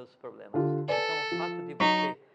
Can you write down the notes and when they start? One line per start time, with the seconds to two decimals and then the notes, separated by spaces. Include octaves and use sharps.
0.54 D3 F4 G4
0.88 A4 B4 D5 G#5
1.32 F3
1.80 F#3 D#4 C#6 B6